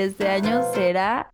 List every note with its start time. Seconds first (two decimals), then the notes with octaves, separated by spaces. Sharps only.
0.20 A3 D#4 E4 F#4
0.43 B2 F3 D#4 F4 C6
0.73 A3 A4 A#4 C5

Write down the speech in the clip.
este año será